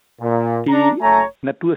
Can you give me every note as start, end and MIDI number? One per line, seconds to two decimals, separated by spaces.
0.20 0.60 46
0.69 0.89 62
0.69 0.89 82
1.01 1.22 30
1.01 1.22 57
1.01 1.22 73
1.01 1.22 80
1.01 1.22 82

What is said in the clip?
die Natur